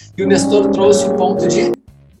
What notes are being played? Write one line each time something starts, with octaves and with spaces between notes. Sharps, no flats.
G#2 G3 C#4
A#2 G3 C#4 G#4 C#5
G#2 D#3 A#3 F4